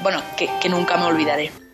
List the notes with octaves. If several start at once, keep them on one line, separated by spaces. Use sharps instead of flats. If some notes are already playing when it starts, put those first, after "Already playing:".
Already playing: G4
D#4
G4 A5
A#5
G4 A5
A#5
A#2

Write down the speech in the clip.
bueno, que nunca me olvidaré.